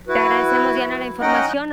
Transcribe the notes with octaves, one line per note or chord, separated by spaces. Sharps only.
E4 F#4 B4
C#4 D#4 D#5 F#5 G5